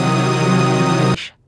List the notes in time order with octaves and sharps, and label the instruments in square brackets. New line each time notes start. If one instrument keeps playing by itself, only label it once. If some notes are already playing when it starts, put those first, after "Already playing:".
Already playing: [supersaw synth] C3 D#3 F#3 D#6